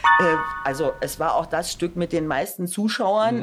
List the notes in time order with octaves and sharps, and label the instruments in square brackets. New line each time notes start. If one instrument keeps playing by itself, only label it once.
[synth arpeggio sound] A#5 C#6 D#6 F#6 A6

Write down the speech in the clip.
äh, also es war auch das Stück mit den meisten Zuschauern mhm.